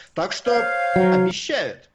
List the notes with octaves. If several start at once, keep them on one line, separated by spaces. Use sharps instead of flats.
C5 C#5 F5
F#3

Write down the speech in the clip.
Так что обещают.